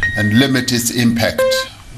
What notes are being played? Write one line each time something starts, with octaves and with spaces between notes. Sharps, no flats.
A#6
C5